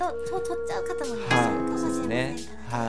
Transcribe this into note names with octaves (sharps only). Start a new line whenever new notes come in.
A#4
E3 C4 G#4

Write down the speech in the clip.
と取っちゃう方もいらっしゃるかもしれませんからね,、はい。